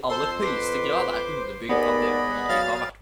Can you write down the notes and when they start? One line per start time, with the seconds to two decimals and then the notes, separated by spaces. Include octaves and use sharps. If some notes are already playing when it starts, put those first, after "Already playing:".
0.10 F2 A4 C5 C6
0.42 B4 D6
1.69 D#2 B3 G#4 D5 D#5 B5
2.49 F#3 F5 A6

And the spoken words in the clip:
aller høyeste grad er underbygd av det vi har vært